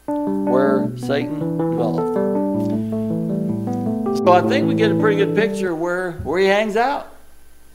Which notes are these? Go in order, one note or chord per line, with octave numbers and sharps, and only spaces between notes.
D4
G3
D4
A3
B2
B3
D4
E3
E3
B3
A4
G3
D4
A2
A3
A3
E3
G3
A2
B3
A3
G4
A2
A2
E3
E3
D4
A4
G3